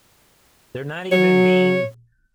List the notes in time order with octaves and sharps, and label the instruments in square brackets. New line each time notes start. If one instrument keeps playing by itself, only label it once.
[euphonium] F#3 [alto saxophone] C#5